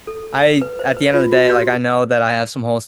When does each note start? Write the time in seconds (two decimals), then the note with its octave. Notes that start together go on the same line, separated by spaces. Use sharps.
0.07 A4
0.62 B4
0.79 C5
0.97 B4
1.14 F4
1.32 F#4
1.50 G4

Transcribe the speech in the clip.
I at the end of the day, like I know that I have some holes